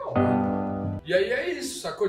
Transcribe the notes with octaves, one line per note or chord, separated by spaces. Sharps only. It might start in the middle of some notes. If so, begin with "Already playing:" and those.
G2 B3 D4 D#5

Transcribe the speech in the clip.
mano, doido, mano. E aí é isso, sacou?